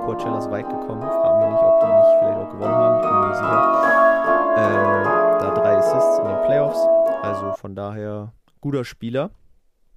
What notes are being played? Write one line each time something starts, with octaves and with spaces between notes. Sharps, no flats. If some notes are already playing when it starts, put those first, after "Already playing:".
Already playing: F3 A#3 D4 F4
G#3 C4 D#4 D5
G#3 C4 D#4
A3 C#4 E4 D#5
A3 C#4 E4 E5
A#3 D#4 E5
A#3 D#4
F#3 A#3 D#4 E5
F#3 A#3 D#4 D#5
F5
A#3 C#4 E4 E5
D#5
D#5
D5
A#3 C#4 E4 C#5
A3 D4 F4
A3 D4 F4 C#5
B4
B4
A#4
F3 A3 D4 G#4
F3 A3 D4 G#4
G#3 B3 E4 A4
G#3 B3 E4 A#4
A#3 C#4 E4
A#3 C#4 E4 C#5
D5